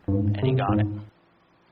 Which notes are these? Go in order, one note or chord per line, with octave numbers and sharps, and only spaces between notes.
G2
G#2
C3
G#2